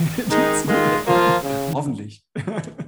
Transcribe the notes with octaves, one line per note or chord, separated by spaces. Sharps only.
D#3 G#3 D#4
D#3 G#3 F4
F3 A#3 F4
C#3